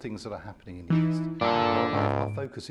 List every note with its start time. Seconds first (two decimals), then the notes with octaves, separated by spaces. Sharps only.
0.90 E3 D#4 E4
1.41 G2 A#2 D4 A4
1.93 C#2 G#2 D7